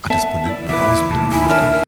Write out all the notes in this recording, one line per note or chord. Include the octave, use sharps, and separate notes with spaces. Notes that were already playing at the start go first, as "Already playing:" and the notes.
B3 E5 A5
E4 D5
E2 A#2 E4 B4 E5 D6
D#2 A2 A5
D#4 E4 G#5
D#2 D3 D4 A#4 C#5 E5 A5